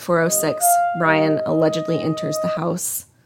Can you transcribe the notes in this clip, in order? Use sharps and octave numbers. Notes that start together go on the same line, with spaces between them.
D3 G3 A#3 D#5
F5
C3 G3 A#3 D#5
D#3 G#3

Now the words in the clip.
406, Ryan allegedly enters the house.